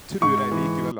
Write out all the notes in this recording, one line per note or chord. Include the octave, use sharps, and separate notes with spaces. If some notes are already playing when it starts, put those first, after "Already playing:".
G#2 C#6
E3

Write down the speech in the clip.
tror jeg likevel